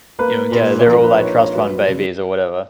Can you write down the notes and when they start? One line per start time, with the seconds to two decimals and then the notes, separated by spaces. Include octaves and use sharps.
0.19 A#3 B4
0.52 A#2
0.86 A#1 A#4
1.04 B4
1.20 D#4 C#5
1.37 C#5
1.55 F#3 B4
1.88 C#3